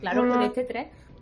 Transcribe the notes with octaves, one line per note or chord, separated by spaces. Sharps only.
B3